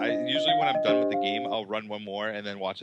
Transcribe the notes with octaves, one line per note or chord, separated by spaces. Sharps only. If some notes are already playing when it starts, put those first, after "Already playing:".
Already playing: D4 F4 C5
D#5
D#5
F5
G5
D#5
D4 G4 C5 D#5
F5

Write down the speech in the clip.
I usually when I'm done with the game, I'll run one more and then watch